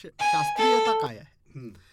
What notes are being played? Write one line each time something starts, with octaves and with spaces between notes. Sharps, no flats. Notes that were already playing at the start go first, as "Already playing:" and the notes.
G#5
A4